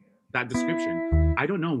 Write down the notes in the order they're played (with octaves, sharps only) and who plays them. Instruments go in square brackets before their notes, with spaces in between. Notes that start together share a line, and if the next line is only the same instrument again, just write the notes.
[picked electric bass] B3 [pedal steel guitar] E4
[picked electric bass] D#2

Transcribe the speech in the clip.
that description. I don't know.